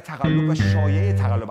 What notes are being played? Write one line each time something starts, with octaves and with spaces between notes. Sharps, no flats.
D#3
G2